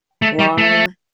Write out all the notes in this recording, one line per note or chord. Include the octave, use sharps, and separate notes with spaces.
A3
G3
A3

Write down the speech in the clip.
long